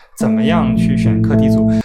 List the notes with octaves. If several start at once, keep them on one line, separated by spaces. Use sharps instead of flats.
A3
A#1
A#1
A2
A3